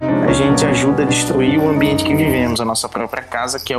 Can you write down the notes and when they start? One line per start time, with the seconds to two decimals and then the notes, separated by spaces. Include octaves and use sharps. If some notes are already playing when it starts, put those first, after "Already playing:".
Already playing: C3 D#4
0.08 F3 G#3 C#4 D4
0.28 C#2 C#4
0.41 D4
0.48 B2 F#3 A#3
0.55 C#4
0.68 B2 C#4
0.87 G3 B3 C#4
1.07 B2 D4
1.27 G3 C4
1.46 G2 D4
1.57 C#4
1.66 D#3 G#3 D4
1.76 D#4
1.86 F#2
2.06 D#3 G3 B3
2.25 E2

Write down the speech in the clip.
a gente ajuda a destruir o ambiente que vivemos, a nossa própria casa, que é